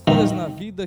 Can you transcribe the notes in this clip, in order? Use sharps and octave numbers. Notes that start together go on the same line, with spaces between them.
D#3